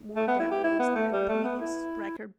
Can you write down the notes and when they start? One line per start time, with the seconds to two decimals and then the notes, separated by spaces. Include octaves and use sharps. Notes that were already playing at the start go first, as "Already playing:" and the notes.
0.16 A3
0.28 B3
0.40 E4
0.51 G4
0.64 E4
0.79 B3
0.95 A3
1.13 G3
1.29 A3
1.44 B3
1.61 E4